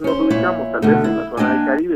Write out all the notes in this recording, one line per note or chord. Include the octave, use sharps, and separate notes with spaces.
C#4 C5
A#2 E4 C#5
B2 D3 A3
E4
A#3 D4 D#5 G5 G#5